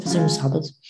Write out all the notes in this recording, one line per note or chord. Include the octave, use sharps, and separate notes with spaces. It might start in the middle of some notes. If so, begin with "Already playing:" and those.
C#3 F3 G#3